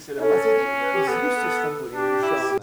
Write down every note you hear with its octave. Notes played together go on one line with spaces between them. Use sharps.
C#4 A4 C#5
B4
G4
B3 A4
B4
A4
D4 G4
E4